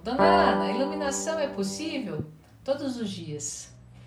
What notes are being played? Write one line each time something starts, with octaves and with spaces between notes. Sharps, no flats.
G3 D4 B4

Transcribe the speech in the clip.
Dona Ana, a iluminação é possível todos os dias.